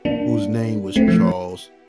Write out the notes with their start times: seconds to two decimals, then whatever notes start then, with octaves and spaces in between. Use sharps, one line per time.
0.05 A#3 D4
0.96 A3 C4
1.08 F3 A3